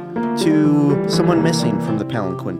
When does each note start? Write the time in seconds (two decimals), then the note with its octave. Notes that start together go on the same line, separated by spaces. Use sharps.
0.16 A#3
0.41 G3
0.64 E3
0.90 G3
1.13 E3
1.37 A#3
1.62 E3